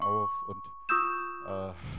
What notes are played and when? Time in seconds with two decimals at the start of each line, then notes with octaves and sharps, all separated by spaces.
0.02 C#6
0.89 F4 C#6 D#6 E6 G6 E7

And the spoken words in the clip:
auf und äh,